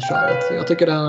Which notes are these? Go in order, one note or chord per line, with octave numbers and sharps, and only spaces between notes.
G5
F5
F6
C#5
B4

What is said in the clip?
köret. Jag tycker det är